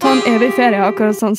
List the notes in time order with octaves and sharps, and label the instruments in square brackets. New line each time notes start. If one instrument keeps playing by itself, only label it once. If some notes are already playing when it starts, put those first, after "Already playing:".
[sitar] F4 G4 G#4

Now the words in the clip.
ta en evig ferie, akkurat sånn